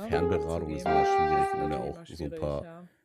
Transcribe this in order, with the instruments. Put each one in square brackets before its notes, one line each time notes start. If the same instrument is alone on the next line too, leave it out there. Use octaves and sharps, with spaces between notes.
[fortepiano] G#4
[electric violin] G4 [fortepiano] F5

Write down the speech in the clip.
ne, Fernberatung ist immer schwierig, ist ohne auch so ein paar ja.